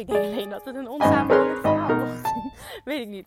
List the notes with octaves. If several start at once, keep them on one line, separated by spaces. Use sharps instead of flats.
G#4 D5
G#1 F#2 D#5 G#5 B5
C4 G#4 A#4 B4 C#5 C6
G#1 D#5 B5
B2 D#4 A#4
A5